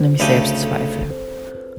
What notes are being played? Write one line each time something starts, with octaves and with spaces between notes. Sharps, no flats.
D2 C#3 A3 G4 G#5